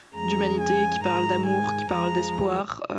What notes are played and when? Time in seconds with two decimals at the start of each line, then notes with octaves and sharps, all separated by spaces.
0.14 F2 C#3 G#3 A#5
0.58 G#5
1.02 G#2 D#3 G#3 A#5
1.46 G#5
1.89 F2 F3 G#3 A#5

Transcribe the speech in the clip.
d'humanité, qui parle d'amour, qui parle d'espoir.